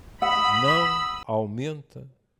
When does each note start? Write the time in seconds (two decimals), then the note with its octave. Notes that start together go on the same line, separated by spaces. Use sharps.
0.22 F#5 B5 D#6 E6